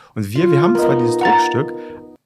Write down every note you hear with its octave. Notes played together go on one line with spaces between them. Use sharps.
F4
B3 D#4 A#4 D#5
F#5 A#5 A6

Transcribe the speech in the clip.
Und wir, wir haben zwar dieses Druckstück,